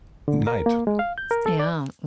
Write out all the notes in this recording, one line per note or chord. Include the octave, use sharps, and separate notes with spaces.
D3
A#4
A#3
G#3
F5
G6
A#4
A4
D5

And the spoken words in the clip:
Neid. Ja, oh.